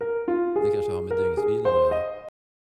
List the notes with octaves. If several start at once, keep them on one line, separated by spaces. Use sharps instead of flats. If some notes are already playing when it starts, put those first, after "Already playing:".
A#4
F4
G#4
A#4
G#4
C5
D#5